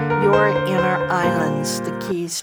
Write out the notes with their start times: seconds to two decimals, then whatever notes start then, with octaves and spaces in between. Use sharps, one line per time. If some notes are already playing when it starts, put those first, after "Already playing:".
Already playing: D3 A#3
0.10 A#4
0.22 A#4
0.33 C5
0.56 C5
0.78 C5
1.01 C5
1.23 A#2 G3 A#3 C5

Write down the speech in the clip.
Your Inner Islands The Keys